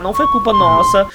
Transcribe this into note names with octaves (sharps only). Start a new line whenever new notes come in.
C#6
C6